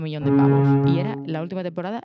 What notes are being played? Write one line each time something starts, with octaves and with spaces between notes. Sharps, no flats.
C#3